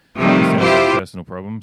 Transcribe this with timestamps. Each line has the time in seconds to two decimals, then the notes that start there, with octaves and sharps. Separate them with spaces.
0.17 C3 D#3 F3 G3 A3
0.58 E4 F4 G4 C5